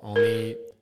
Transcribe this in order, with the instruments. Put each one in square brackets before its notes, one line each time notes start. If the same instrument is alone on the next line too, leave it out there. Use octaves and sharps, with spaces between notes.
[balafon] A#4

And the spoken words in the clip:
On est